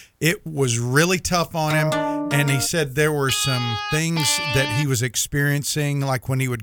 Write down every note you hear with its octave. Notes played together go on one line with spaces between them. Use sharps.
D#3
D4 D5
A#3
F5
G#4
D4